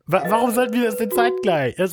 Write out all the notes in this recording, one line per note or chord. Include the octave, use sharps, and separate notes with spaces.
F5
B4 D#5
B4
B4
F#4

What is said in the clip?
Wa warum sollten wir das denn zeitgleich?